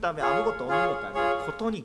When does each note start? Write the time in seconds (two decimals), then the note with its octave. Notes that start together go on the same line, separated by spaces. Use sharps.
0.21 F4 G#4 C#5
0.68 F4 G#4 C#5
1.15 F4 G#4 C#5